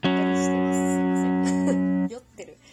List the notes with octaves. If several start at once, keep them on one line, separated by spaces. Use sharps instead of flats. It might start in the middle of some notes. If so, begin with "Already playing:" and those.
F#3 C#4